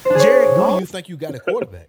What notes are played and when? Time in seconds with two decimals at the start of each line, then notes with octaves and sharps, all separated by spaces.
0.05 C5
0.10 D4
0.15 G#4
0.20 C#5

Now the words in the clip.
Jared Who do you think you got a quarterback?